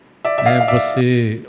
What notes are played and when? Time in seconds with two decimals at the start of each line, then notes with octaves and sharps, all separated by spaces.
0.25 D5 E5
0.38 E5
0.46 D#5 F5
0.61 F5
0.68 D5 E5